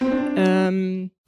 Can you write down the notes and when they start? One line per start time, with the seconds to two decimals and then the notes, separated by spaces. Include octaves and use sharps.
0.01 C4
0.12 D4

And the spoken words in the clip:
Ähm,